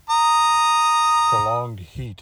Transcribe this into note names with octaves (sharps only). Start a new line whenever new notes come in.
A#5 D#6